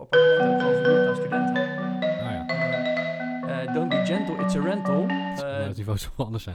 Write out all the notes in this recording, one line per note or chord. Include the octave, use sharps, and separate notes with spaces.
D#3 B4
F#3 B3
D#3 B4
F#3 B3 B4
D#3
F#3 B3
D#3 C#5
F#3 B3
E3 D#5
B3
E3 E5
E5
B3 D#5
D#5
E3 E5
B3
E3
B3
F#3 D#5
C#4
F#3
C#4
F#3
C#4